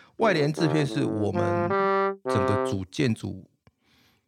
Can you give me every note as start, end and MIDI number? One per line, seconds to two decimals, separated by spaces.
0.19 0.45 38
0.57 0.82 39
0.89 1.25 45
1.34 1.66 53
1.70 2.08 55
2.26 2.74 48